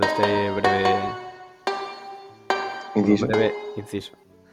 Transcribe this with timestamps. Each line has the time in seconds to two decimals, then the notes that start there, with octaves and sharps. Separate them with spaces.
0.02 D#4
0.23 D#4
0.64 F#4
0.85 F#4
1.67 G4
2.50 G4
3.33 G#4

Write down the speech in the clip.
de este breve Inciso. breve inciso.